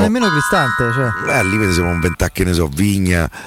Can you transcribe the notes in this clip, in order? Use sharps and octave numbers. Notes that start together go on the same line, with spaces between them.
B5 C6 D#6 F6 F#6 G#6
E6 F#6 A#6
D7